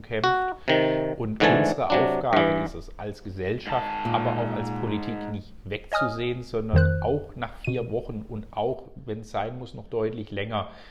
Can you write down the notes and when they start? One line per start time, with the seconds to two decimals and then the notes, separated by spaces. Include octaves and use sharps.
0.24 F#4
0.68 C3 D#3
1.40 G#2 D3 E3 A3 G#5 A5
1.90 C3 F#3 D4
2.33 G2 E3
3.67 G#2 A5
4.05 A#2
5.92 C#5 D#5 G#5 D#6 F6
6.73 F2 D#3 C5 F#6
7.64 B2 D#7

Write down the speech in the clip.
kämpft und unsere Aufgabe ist es als Gesellschaft, aber auch als Politik nicht wegzusehen, sondern auch nach vier Wochen und auch, wenn es sein muss, noch deutlich länger